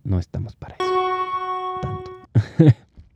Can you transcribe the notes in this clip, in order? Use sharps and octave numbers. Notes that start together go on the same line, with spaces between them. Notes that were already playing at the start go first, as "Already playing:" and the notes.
F#4 C#6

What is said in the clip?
no estamos para eso. Tanto.